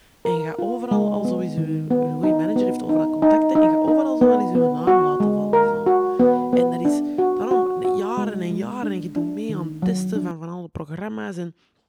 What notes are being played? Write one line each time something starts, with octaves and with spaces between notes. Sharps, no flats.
A#4
F4
G#3
B3
D#3
B3
D#4
B3
D#4
D#4
D#4
D#4
B3
B3
F#4
G#3
A#4
F#4
B3
B3
D4
F#4
F#4
F#4
G#3
G#3
D4
D4
D#3
F#3
D4